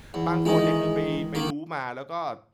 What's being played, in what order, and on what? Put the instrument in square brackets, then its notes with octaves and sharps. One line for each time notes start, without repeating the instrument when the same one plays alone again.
[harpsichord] E2
[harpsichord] D#3 G#3 [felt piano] E3 D#5
[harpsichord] D#3 A#3